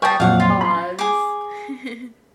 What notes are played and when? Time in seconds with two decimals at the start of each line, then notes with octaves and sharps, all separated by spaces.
0.02 B4 G5 A5 C#6 D#6
0.20 F2 A#2 F#3 F5 F#5
0.40 F4
0.61 B5 C6
0.99 G#4 D6